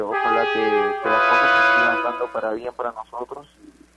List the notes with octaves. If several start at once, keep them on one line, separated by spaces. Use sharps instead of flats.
G4 G#4
E4 F4 B4 C#5 D#6